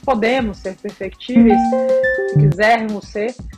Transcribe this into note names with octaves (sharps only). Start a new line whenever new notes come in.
A#3
G5
C5
C5
A6
G4
D3